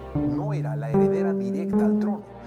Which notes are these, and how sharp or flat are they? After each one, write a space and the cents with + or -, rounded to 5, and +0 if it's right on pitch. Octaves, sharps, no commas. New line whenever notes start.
D3 +0
G3 -10
G#3 +25